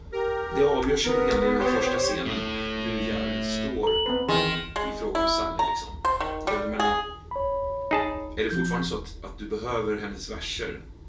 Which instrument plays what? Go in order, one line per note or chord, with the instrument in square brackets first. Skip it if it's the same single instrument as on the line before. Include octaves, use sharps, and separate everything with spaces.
[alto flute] G4 [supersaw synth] A#4
[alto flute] B3 [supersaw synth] A#4
[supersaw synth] G4 C5 C#5
[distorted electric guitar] A2
[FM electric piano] A4 [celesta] A#5 F#7
[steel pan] B3 C4 B4
[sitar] D#3 [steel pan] E3 [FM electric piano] G#4 [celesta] C6
[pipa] G#3
E4
A#5
C5
D#3
G3
G#4
[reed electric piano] C#5 B5
[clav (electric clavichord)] D#4 G#4 A5
[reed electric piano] F3 G6